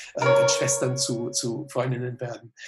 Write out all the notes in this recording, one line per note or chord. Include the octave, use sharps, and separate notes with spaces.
A#4 C#5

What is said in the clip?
ähm, wenn Schwestern zu, zu Freundinnen werden.